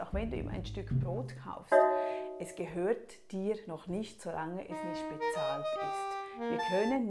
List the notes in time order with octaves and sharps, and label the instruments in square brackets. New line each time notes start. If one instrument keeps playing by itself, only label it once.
[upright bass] D2
G#2
G#1
C3 A3
[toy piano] D#4 F#4 C#5 D#5 E5 D#6
[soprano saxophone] D#4
A#4
D#5
D#5
G4
A#3
A5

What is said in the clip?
auch wenn du ihm ein Stück Brot kaufst, es gehört dir noch nicht, solange es nicht bezahlt ist. Wir können